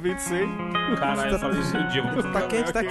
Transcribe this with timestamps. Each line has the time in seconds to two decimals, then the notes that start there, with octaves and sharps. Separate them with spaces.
0.09 C#4
0.26 F3
0.42 G#3
0.59 F3
0.75 G#3 D#5
0.92 C#4
1.08 G#3
1.24 G#3
1.42 C#4
1.58 F3
1.74 F#3 F#5
1.91 C#3
2.07 B3
2.25 F#3
2.41 B3
2.57 B3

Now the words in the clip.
26. Caralho, eu falei isso no dia. Vamos trocar Tá quente, tá aqui.